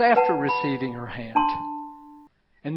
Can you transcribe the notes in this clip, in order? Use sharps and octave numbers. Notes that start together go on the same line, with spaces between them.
B4 F#5 A5
B5
D4 A5 C6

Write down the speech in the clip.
after receiving her hand. And